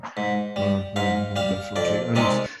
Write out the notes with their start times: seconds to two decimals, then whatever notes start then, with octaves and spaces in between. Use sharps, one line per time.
0.17 G#2
0.56 G3
0.96 G#2 F5
1.36 G3 F5
1.76 F2 D5
2.15 C3 D#3 G#3 D5